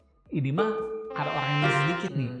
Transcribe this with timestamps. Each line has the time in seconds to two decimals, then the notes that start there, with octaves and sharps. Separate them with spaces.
0.59 A4
1.12 C4
1.62 F4 G4 A#4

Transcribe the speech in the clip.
ini mah ada orang yang masih sedikit nih.